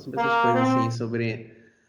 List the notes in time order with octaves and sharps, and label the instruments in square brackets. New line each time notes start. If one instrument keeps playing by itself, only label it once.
[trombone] A#3
C4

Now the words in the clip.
sobre essas coisas, assim, sobre.